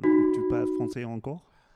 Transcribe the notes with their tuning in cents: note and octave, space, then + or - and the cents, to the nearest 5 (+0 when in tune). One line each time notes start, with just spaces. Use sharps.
D#4 -10 F#4 +0 B5 +0